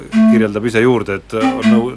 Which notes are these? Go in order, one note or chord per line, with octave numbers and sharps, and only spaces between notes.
A3
C4
A3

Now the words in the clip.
kirjeldab ise juurde, et on nõu-,